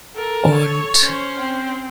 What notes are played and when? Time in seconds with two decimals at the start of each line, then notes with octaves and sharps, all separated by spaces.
0.15 A4 A#4
0.54 C#5
0.99 C#4 C5
1.37 C4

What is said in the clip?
und